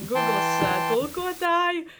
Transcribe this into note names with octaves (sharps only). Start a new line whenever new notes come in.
E3 G5 A5 C6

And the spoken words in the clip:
Google uh, tulkotāju.